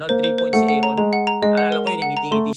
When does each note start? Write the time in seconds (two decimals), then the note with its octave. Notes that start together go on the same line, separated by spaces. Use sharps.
0.09 A#3 C5
0.24 C5
0.38 C5
0.53 A3 F#5
0.68 F#5
0.83 A#5
0.98 G#3 A#5
1.13 F#5
1.27 A#5
1.42 G#3 D#5
1.58 F#5
1.72 A#4
1.87 A#5
2.02 F#5
2.17 A#5
2.31 A3 C6